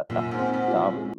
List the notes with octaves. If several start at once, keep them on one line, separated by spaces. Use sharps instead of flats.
F#2 A#2
G#2
C4
G#2
F4
F#2
G#3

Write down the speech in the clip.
Että tämä on